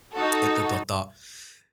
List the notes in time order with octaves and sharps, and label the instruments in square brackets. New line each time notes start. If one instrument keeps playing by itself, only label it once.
[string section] D#4 F#4 A4